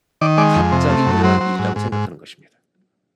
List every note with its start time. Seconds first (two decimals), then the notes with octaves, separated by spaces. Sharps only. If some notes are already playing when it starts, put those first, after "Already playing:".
0.21 D#3 D5
0.37 G#3 D5
0.56 F2
0.72 C3
0.89 A3
1.06 F#2
1.23 F#3 C5
1.41 F#3
1.59 G#2
1.76 G#2
1.92 G#2